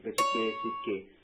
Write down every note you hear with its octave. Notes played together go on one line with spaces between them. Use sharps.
C#5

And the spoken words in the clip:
Pero eso quiere decir que